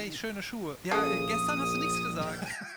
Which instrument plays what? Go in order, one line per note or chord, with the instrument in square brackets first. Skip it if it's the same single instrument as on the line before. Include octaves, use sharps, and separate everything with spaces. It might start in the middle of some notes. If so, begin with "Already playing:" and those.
[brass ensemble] A#1 [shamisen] C#3 A4 [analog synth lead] D#6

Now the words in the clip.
ey, schöne Schuhe. Ja, äh, gestern hast du nichts gesagt.